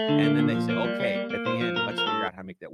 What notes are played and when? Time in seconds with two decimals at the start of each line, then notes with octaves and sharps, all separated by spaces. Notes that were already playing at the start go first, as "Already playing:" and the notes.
Already playing: A3
0.09 D3
0.24 A#3
0.39 A#2
0.54 F3
0.69 A#3
0.84 G3
1.00 G3
1.15 A#3
1.30 A#3
1.45 A#2 C5
1.61 F3
1.76 A#2 A#4
1.91 F3
1.98 A#4
2.06 A2 A4